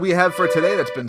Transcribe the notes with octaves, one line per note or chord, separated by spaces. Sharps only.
B4 D5